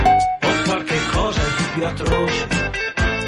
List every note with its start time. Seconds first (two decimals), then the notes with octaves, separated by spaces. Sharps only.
0.05 F#5
0.47 D#4
2.12 A#4